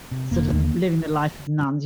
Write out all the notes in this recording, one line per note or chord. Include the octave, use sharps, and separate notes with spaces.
C3
F1 A#3
D#2 D3 A3
A#3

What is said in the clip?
sort of living the life of nuns.